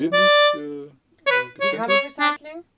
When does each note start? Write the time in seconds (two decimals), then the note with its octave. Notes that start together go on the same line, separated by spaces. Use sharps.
0.13 D5
1.27 C#5
1.30 B4
1.61 C#5
1.89 C#5
2.20 D4